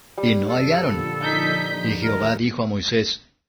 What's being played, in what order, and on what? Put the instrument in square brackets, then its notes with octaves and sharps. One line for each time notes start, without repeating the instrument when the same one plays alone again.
[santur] G3
[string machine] F#2 [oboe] A4
[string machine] A#2 D3 F3
[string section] D#4 G6 B6
[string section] D#2 [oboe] A#4 [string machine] D#5